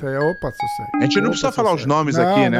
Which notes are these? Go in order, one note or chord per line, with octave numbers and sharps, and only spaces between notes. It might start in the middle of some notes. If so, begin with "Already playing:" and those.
G#6
G#5
D4
F6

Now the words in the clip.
É, opa, se eu sei. A gente não opa, precisa falar os nomes não, aqui, né?